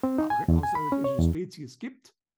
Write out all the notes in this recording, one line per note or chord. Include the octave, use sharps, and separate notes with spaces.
C4
D#4
G#5
E2
G#5
B5
C#4
C#5
E2